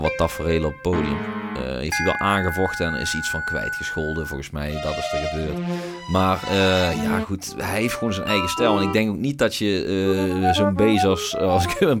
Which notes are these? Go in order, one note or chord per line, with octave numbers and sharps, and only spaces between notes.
C5 D7
G#2 G#3 A3
G#5 F#6 G#6 C7
D#5 F5
F3
B5
F#5 A5 B5 E6
A3
G4
D5
B5 E6 F7
D#3 E4 G4
G4
D4
C#4
F#5
D4
C#4
F#5
G#4
E5
G5
F4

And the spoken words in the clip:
wat tafereel op het podium. Heeft hij wel aangevochten en is iets van kwijtgescholden. Volgens mij, dat is er gebeurd. Maar ja, goed, hij heeft gewoon zijn eigen stijl. En ik denk ook niet dat je zo'n Bezos als een